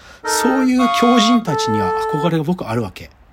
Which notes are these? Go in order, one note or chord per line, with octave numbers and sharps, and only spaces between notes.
D#4 A4 A#4 D#5
F5 C#6 D#6
A4